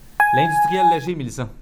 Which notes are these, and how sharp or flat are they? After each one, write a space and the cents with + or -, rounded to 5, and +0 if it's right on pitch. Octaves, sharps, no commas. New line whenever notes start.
G#5 +5